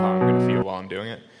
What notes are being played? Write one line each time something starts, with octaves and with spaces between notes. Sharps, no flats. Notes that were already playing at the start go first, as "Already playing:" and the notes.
Already playing: F#3
B2